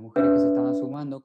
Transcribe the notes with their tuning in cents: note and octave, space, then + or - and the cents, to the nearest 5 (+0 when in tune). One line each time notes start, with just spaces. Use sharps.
D4 -30 B4 +0 E5 +0